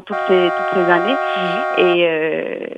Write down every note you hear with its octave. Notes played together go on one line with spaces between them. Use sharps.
F#4 D#5 F5 G5